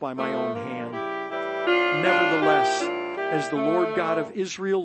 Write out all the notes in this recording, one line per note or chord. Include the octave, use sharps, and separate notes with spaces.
A#2 F3 A3
G2 D3 F3 A#3
C#3 G3 E4 G4
A2 E3 G3 E4 G4
A2 F3 D4 F4
A2 G3 D4 F4
A#2 F3 E4 G4
A2 E3 G3 D4 F4
A#2 G3 E4 G4
A2 F3 A3
A#2 G3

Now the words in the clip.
by my own hand. Nevertheless, as the Lord God of Israel